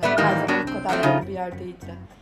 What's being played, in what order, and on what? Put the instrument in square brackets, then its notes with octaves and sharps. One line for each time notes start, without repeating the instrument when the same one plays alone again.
[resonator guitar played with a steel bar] B3 A4 B4 D5 E5
D#3 E3 G3 A#3 D#4
B3 D4 F#4 A#4 C#5
C4
F3 F#3 G#3 A3 C4
C#3 D#4 F4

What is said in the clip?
Hı. Her zaman bu kadar böyle bir yer değildi